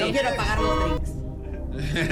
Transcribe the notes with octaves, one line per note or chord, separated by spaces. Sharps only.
A#5
D#4 B4 C#6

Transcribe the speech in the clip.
no quiero pagar los drinks.